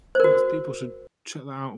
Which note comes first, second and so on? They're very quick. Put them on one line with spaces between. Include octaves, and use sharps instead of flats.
C5 A#4 F#4